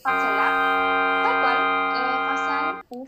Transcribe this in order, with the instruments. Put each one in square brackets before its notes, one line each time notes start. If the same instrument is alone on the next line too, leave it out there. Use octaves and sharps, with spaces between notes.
[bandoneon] F#2 G5 C6 D#6 F6 G6